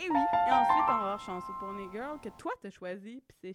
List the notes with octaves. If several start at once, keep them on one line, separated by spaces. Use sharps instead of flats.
A#5
F5 A5
F5 A5
G5 A#5
A5 C6
D6
C6 E6